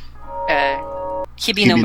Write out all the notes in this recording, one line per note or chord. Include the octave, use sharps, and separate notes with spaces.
G#4
C#3 G#3 D#4 A#4
A#4
D#5
G#2 D#3 G#3 C#4 C#5
C#5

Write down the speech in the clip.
uh, Hibino Hibino.